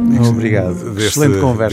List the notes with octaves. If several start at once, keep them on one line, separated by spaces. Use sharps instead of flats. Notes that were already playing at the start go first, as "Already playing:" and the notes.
Already playing: A#3
A#2
A#2
F3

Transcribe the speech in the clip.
Não, obrigado. Deste, Excelente conversa.